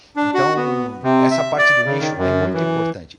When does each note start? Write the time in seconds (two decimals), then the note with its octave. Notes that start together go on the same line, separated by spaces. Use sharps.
0.16 D4
0.34 F#4
0.57 B3
1.03 C3
1.31 E5
1.58 D5
1.86 C#3
2.00 D#3
2.17 F#2
2.53 E3